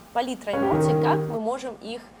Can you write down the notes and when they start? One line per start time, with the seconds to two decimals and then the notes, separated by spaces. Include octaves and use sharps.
0.53 C#4
0.63 G4
0.72 D#3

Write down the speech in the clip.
палитра эмоций, как мы можем их